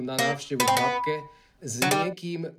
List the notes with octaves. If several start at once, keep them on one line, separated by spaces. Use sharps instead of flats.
A#3
B3
C4
B3
F#3
G3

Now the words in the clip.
na návštevu k babke, s niekým,